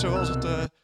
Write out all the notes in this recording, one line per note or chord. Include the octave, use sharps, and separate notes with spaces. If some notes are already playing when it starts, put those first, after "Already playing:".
Already playing: C2 B2 F#6
E6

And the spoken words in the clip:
zoals, het, eh,